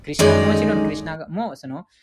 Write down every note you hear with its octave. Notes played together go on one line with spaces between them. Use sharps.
F#2 D3 D#3 G#3 D#4 D5